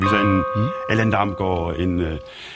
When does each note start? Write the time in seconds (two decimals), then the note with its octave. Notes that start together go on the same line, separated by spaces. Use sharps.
0.02 C5 C#6 D#6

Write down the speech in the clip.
Vi en mm. Allan Damgaard, en... Øh,